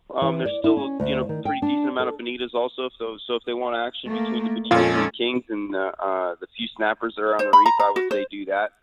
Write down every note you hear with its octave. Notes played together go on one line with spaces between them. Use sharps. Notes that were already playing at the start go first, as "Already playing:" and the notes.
E3
D5
E4
C#4
D2
D#3
G5
D4
A4
A3 A#3
F2 A#2 G#3 C#4 F4 A4
C5
B5
A#5
A#5
F#4
C5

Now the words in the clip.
Um, there's still you know pretty decent amount of bonitas also. So so if they want action between the bonitas and the kings and uh, uh, the few snappers that are on the reef, I would say do that.